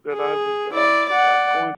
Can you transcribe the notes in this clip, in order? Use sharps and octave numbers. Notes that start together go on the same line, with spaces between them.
G#4
E4 D5
D5 F#5